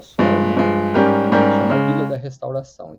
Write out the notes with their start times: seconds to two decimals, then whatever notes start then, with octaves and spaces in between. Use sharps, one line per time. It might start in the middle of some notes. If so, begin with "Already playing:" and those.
0.19 G2 F3 G#3
0.57 G2 F3 G#3
0.94 G#2 G3 C#4 G4 A#4
1.32 G#2 G3 C#4 G4 A#4
1.69 C#3 G#3 C#4